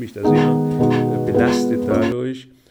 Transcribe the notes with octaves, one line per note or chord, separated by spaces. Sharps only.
D#3 G#3 B3 D#4 G#4
B2 G#3 D#4 F#4
G#3 B3 F4 B4
A#3 C#4 F4 A#4 C#5